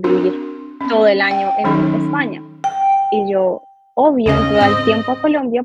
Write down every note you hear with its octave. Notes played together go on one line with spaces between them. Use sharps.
C4 D4 F#4 A#4
B3 C#4
G5
D#3 F#3 C#4 D#4 A4
G5
D#2 C#3 C#4 D#5
G#2 C4